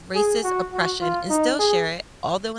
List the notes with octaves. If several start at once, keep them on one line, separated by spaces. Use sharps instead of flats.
G#4
F#4
F#4
F4
D#4
G#4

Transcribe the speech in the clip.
racist oppression and still share it, although